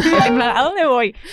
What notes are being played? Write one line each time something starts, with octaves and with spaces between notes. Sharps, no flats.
C#5
G5
A#4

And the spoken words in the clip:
en plan, ¿a dónde voy?